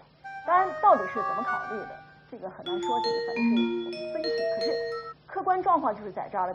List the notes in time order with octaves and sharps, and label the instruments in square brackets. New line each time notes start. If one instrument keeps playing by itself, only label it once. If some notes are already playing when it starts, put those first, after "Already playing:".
[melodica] G5
D4
D#5
C#5
G4
F#5
G5
[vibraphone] F4
A5
A#4
A#3
F4
D#5
A#4
E5
A#4
E6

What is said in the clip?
当然，到底是怎么考虑的，这个很难说。这个反正是我们分析，可是客观状况就是在这儿了。